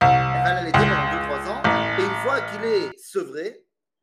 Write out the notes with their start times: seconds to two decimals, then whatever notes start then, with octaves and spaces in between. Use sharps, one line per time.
0.01 C2
0.74 C#2
1.64 A1